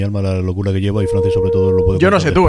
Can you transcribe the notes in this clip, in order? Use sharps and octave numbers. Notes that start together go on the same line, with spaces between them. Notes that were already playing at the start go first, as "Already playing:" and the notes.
A#4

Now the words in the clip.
alma, la locura que lleva y Francis sobre todo lo puede Yo no sé tú,